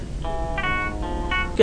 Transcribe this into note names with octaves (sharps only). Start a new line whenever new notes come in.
E3
G4
G#2 F#4
F3
F#4